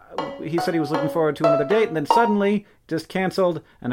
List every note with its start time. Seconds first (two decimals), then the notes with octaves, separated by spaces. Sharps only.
0.18 C#4
0.58 F#5
0.94 C#4
1.44 E5
1.70 A#3
2.10 A#5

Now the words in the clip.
he said he was looking forward to another date, and then suddenly just canceled, and